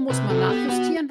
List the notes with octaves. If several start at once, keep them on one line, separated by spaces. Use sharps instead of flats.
C3 B4
C3 A4
B3 G4
B3 F#4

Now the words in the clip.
muss man nachjustieren,